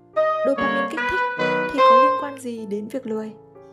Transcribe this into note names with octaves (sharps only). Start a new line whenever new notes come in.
D#5
D3 G3 A#3 C#5
B4
D#3 F#3 B3 B4
C5